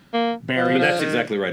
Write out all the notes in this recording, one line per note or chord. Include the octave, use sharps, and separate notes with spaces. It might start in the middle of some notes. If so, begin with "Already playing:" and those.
A#3
F3
F3
D#3